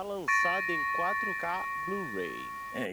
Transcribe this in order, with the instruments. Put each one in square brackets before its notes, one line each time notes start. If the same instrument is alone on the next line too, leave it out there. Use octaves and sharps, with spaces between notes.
[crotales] C#6 A6 A#6 D7